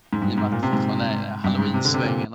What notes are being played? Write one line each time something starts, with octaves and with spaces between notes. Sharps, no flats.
G#2
G2
G#2
A#2
C3
G#2
G2
G#2
C3
D3
C3
A#2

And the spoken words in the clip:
I och med att fortfarande är halloween-svängen.